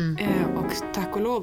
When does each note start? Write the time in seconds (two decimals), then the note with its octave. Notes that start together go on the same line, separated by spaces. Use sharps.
0.15 F#4
0.26 D#2 D#3 F#3 C4 E4 G#4
0.44 D#4 F#4
0.63 E4 G#4
0.81 D#4 F#4
1.00 D#4 F#4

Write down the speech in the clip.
Eh, och tack och lov